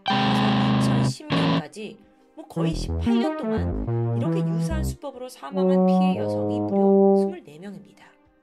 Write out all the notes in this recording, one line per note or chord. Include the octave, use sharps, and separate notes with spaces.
C3 G#3 G5
E3 F#3 A#3 C#4
E3
E1
E2
A#3
D#4
A3
F2
G#1
A#2
E3
C2
F#3
G#2
G3